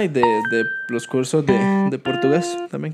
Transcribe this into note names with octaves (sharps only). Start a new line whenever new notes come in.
A#5
G6
G3
F4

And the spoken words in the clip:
y de, de los cursos de, de portugués también